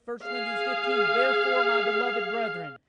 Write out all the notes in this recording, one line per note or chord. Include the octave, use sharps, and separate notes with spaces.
G#4 F5